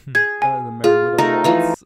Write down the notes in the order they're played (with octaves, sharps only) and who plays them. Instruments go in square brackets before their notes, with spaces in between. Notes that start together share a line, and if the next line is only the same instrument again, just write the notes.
[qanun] G#4 [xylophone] G#6
[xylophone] G#5
[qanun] F4 [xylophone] G#4
[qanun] A3 D#4 A#4
E3 F3 D#4